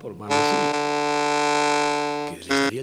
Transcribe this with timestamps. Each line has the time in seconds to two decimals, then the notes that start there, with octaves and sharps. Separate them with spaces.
0.30 D3
0.73 D3
2.50 C#3